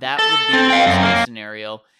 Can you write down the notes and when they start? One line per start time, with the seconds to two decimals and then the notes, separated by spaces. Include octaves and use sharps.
0.19 A4
0.53 C4
0.70 F5 G5
0.86 F#2
1.03 A#3